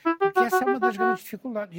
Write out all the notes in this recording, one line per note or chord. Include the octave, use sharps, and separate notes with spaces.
E4
G4
F#4
F#4
G4
F#4
F#4